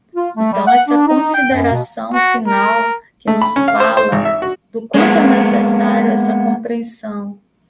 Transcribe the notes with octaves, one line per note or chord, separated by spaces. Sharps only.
F4
A3
G3
F#5
D4
D#4
G5
F#2
B2
F#4
A#4
A3
B5
C#4
F5
C5
C5
G#1
E5
F#4
G#3 A#3 B3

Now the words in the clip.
Então, essa consideração final que nos fala do quanto é necessário essa compreensão